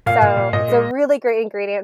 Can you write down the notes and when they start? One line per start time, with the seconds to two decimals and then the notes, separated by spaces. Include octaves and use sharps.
0.06 A#2 F5
0.22 A#2
0.37 A#2
0.53 A#2 D#5
0.68 G#3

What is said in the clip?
So it's a really great ingredient.